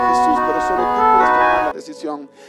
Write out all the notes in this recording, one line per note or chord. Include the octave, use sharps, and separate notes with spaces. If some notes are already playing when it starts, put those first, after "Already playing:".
Already playing: B3 F#4
D#4 F#4
B3 G#4
A4
D#4 F#4 B4
G#5